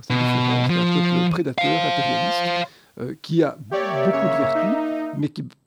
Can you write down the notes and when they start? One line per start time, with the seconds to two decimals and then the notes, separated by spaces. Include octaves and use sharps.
0.10 B2
0.70 F3
1.58 C5 F5
3.71 A#3 G4 C#5 D5 E5
4.13 C#3 C#5
4.55 D#4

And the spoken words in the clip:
C'est différent. C'est un peuple prédateur, impérialiste, euh, qui a beaucoup de vertus, mais qui